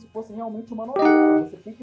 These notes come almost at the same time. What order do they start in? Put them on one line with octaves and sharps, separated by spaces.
G4 D#5 D#4 F#5